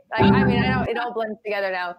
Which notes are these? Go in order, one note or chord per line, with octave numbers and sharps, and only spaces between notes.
E1 C2 G4 A5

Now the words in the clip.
Like I mean, I don't it all blends together now.